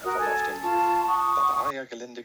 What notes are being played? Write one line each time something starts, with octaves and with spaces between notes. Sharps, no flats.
F#4 A#4 D#6
A4 G#5
F4 A5 C#6
F#5 C#6 D#6